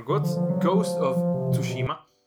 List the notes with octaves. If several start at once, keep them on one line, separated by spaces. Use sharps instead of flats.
D3
F3
F3
F#3
F3
F3
C3
B2
C3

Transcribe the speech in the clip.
Ghost of Tsushima,